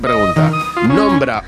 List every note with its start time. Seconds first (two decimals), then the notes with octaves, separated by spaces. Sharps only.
0.07 D#5
0.36 D#3
0.53 D#6
0.77 F4
0.90 C#4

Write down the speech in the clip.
pregunta. Nombra